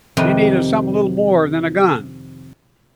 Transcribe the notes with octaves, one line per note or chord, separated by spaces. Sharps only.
F2 C3 D#3 B4 G5 C6